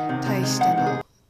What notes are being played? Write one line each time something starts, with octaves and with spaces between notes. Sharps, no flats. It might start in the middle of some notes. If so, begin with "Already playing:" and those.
Already playing: D#3 F#5
C3
C3
G#3
D#3 F#5
C3
G#4